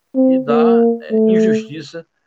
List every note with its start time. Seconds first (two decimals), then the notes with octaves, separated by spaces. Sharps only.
0.16 C4
0.48 A#3
1.11 A3